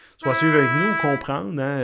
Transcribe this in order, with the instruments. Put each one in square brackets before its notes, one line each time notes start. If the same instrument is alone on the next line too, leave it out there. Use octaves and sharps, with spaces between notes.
[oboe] E4